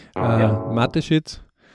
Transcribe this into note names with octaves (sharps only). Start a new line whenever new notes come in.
F#2 A2